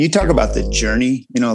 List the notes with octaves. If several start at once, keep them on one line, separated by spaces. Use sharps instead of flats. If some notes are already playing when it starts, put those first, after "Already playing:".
G#1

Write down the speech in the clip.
you talk about the journey. You know,